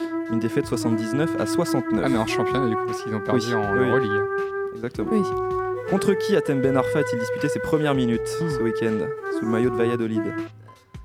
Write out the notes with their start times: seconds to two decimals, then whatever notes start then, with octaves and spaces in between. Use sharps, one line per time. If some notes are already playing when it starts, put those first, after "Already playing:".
Already playing: E4
0.80 D#4
0.90 E4
2.28 F#4
2.98 G4
4.97 E4
5.06 F#4
5.75 B4
5.85 A4
5.94 G4
6.05 A4
6.44 B4
7.71 B4
7.83 A4
9.16 A4
9.21 G4
9.33 E4
9.44 F#4
9.67 F#4
10.14 E4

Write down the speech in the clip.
Une défaite 79 à 69. Ah, mais en championnat, du coup, parce qu'ils ont perdu Oui, en oui. Euroleague. Exactement. Oui. Contre qui Atem Ben Arfa a-t-il disputé ses premières minutes Oh. ce week-end sous le maillot de Valladolid